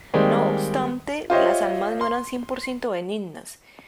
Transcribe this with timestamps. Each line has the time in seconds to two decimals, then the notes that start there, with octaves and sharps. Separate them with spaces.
0.14 D#3 G3 G#3 A#3 C4
1.30 F4 G4 C5 C#5 D#5 E5
2.01 C6